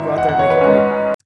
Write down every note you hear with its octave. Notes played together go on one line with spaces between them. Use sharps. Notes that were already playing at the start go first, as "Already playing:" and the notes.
Already playing: G#1 G#2 E3 E5
F#5
F#5
C#5
B4
G#2 G#3 C#4